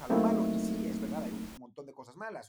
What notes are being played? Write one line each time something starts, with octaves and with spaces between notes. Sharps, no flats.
F#3 A3 A#3 C4 D#4 E4